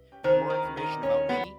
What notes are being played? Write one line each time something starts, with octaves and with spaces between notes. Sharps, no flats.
D#3 C5
D#3
D#3
C#4
B3